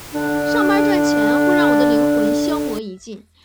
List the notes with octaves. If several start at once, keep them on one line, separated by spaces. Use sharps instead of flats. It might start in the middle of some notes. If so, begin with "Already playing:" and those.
D3 D4